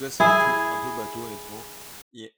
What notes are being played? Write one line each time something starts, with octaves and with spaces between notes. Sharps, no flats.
E4 G#4